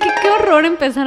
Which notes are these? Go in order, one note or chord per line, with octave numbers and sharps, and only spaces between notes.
G#4
G5
A#5
D#5